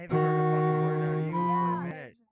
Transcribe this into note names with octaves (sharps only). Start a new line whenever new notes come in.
D#3 F#4
F3 B5